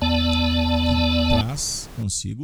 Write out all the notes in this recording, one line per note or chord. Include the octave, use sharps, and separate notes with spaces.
E2 B3 D5 A5